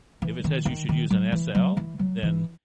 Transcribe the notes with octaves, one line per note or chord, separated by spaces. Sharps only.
E3
D#3
D#3
D#3
F#3
E3
F#3
E3
F#3
E3